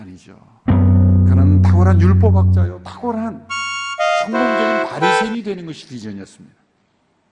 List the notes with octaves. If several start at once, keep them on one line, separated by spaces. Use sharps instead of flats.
F#2 B3 C4
C#6 F6
D#5 F5
E4 F#4 C5
A4 B4 G5